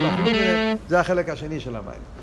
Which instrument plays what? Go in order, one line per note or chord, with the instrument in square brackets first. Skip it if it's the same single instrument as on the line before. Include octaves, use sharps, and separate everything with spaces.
[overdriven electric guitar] D#3
F#2
F2
A#3
A3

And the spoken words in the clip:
והחילוק ביניהם, זה החלק השני של המים.